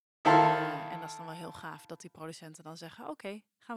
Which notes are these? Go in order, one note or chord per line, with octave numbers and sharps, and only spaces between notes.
D#3 E4 A4 F5 A5 C6